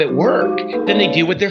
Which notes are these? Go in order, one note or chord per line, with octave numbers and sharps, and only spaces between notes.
F#3 D#4 F4 G4
D#4 F#4 G4 C5 F5 C#6
G#3 G4 F5
A#3 D#4 G#4 A4 B4
C#4 A4 B4 C#5 D5 F5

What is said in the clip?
at work than they do with their